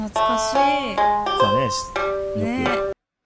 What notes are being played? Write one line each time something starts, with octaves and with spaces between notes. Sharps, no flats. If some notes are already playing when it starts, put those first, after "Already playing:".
A3
C#4
G#3
G4
C5
G3
G3